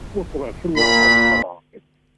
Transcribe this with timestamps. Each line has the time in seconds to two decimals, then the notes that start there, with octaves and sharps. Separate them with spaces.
0.76 A#2 B5